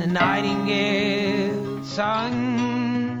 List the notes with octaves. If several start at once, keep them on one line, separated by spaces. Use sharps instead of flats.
F#3 G3 C#4 G#4 E5 F5